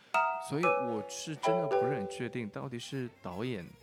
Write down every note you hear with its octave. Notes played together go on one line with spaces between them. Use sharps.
E5 F#5 A#5 D#6 F6 E7
B4 C#5 G#5 D6 E6 D#7
A4 C#5 E5 G5 B5
G4 B4 G5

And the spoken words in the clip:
所以我是真的不是很确定，到底是导演、